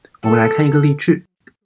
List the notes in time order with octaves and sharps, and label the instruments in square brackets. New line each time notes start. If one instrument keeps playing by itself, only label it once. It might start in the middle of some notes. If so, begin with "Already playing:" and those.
[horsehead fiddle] A4